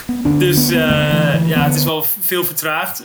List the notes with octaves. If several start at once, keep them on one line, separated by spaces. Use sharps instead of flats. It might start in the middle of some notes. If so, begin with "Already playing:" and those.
B3
D2 D3 D4
B3
B3
D2 D3 A3
E3
E3
D2 D3 B3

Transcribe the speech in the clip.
dus eh, ja, het is wel veel vertraagd.